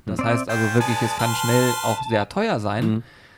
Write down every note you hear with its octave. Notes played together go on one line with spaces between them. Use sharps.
C4 D5 E5
C#4 F4 C5 G5
G#3 B3 D5 G#5 A5
B4 C6 F6